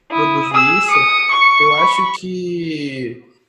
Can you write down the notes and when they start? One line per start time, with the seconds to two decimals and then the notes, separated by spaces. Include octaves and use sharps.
0.11 E4 D#6
0.54 G#4 E6
0.91 D#6 C#7
1.31 C#6
1.80 B5